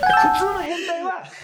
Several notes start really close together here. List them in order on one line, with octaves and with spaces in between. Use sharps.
F#5 G#5 G6 E6 A5